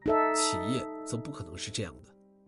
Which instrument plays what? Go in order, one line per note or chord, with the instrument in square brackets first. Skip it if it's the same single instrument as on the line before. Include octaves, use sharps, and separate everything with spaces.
[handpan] D#4 A4 E5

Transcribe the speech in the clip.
企业则不可能是这样的，